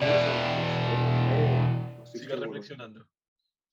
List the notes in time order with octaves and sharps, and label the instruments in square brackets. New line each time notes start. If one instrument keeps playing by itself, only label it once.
[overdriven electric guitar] E2 B2 [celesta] D5